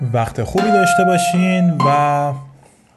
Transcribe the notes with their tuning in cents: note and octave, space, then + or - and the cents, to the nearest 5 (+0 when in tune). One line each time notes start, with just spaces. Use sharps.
F5 +0
E5 +25
C6 +0